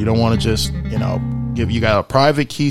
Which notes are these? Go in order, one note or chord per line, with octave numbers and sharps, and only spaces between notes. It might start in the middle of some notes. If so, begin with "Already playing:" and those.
Already playing: F2 C3
C#2 C#3 G3
G3
F3
G3
C2 C3 A#3
F2 C3